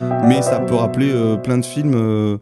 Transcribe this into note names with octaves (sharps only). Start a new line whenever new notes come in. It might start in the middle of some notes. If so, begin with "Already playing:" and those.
Already playing: B2 F#3 E5
E5 G5
D5 F#5
B4 D5
C5 E5
B2 F#3